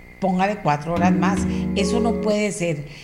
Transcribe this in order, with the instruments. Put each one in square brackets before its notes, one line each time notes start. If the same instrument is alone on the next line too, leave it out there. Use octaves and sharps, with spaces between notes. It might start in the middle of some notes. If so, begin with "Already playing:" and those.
[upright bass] G2 [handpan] F#3 D#4
[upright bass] D#2
[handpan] G#4 C#5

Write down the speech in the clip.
póngale cuatro horas más. Eso no puede ser.